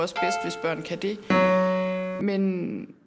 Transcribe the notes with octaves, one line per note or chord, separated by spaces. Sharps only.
A4 F5
F#3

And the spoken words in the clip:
også bedst, hvis børn kan det. Men,